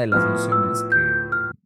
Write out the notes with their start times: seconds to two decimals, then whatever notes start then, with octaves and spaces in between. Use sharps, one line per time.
0.12 A2 F3 B3 F6
0.52 E6
0.92 G6
1.32 F6